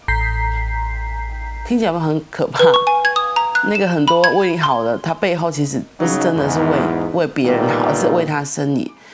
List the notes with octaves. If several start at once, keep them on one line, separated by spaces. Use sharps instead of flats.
A1 A#5 G6 B6 C7
B4
C#6
G#5
G#6
D#6
A#5
F#6
E7
B5
G#6
C6
C#3 F#3 D#4
E2 G#2
A#2 D#3 G3 B3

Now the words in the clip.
听起来会很可怕。那个很多为你好的，他背后其实不是真的是为为别人好，而是为他生你